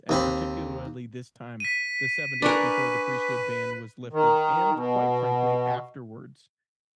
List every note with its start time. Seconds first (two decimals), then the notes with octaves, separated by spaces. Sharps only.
0.09 D#2 C4 B5
1.60 B6 D#7
2.42 D4 A#4 B4 G#5 C#6 D6
4.13 D#3
4.75 B2